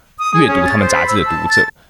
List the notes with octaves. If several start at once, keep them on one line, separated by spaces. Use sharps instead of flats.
D#6
G#4
C#4
A6
C5
B5
E6
A5
A6